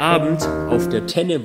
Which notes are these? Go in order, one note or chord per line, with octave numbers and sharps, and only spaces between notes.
D#3
D#2
F3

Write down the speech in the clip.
Abend auf der Tenne